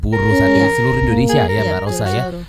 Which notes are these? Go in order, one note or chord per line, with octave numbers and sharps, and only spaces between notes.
A#4
C#4
A#3
G#4
A#4
G#4
F#4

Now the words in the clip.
buruh saat ya. ini seluruh Indonesia ya, ya Mbak Rosa ya.